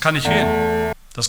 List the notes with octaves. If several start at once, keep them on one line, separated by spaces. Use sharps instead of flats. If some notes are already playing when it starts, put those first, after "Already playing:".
E2 A3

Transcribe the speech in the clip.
kann nicht gehen. Das